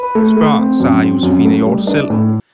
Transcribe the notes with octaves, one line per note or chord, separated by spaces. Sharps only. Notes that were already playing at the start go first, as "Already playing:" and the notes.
Already playing: B4
A3
A3
C4
F#2
C4
F#2
A3
G3
D4
A2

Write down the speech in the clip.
spørger Sara Josefine Hjort selv,